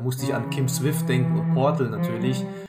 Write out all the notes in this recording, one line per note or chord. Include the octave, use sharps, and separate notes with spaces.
C#3
E3
F3
G3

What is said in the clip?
musste ich an Kim Swift denken und Portal natürlich,